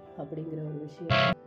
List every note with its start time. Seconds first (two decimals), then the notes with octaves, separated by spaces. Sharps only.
1.10 C2 E3 C#5 E5 F5